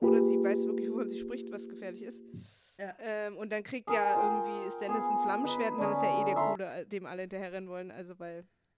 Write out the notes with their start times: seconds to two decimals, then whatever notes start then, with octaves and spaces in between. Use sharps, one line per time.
0.02 A#3 F4 G4 G#4 B4
3.87 G#4 A#4
4.15 F4 G5
4.88 B3 G#4
5.44 D#4 B4
5.78 D3 C#4 D#4
6.35 A4 E5 A#5 C6